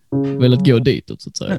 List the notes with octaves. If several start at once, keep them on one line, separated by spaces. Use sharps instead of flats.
C#3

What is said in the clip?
velat gå ditåt så att säga.